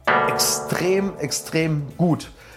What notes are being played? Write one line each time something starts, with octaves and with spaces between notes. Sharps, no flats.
D2 B2 G3 A#3 B3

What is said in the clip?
extrem, extrem gut.